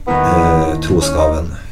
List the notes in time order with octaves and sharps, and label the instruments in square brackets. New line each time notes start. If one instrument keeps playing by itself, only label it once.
[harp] D#2 D#3 A#3 E4 [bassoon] B3
[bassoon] C#4
D#4